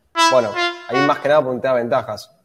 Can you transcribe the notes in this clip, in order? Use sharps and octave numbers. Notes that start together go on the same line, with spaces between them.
E4
F4
F#4